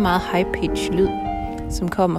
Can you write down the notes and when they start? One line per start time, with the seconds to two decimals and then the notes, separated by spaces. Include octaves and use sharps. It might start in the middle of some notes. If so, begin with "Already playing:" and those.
Already playing: A#2 G3 C4 F4 F5
0.09 G#5
0.28 C#3 G3 A#3
0.67 G#2 D#3 G3 A#3 D#4
1.05 G2 D#3 G#3 G5
1.25 F5
1.44 D#3 A#3 C#4
1.82 C#3 G#3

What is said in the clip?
meget high-pitch lyd, som kommer